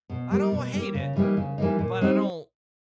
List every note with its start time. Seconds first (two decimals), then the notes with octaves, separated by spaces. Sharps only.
0.10 B2
0.31 G3 A#3
0.52 B2
0.73 G3 A#3
0.94 C#3
1.16 E3 G3 A#3 D#4
1.37 C#3
1.58 E3 G3 A#3 D#4
1.79 A#2
2.01 G3 C4 D#4